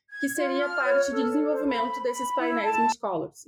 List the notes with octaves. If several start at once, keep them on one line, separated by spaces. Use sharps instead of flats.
G#6
F4
F6
C#5
A4
C5
B5
B5
E4
A5